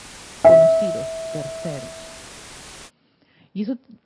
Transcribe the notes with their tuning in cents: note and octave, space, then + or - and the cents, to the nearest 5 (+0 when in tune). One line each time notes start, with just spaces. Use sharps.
E5 -20